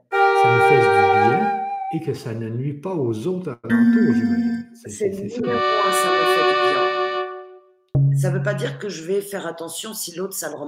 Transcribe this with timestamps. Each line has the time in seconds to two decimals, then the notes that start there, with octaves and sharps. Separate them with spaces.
0.13 G4 A#4 G5
3.70 A#3 B3 G6 A6
5.48 F#4 D5
7.95 C#3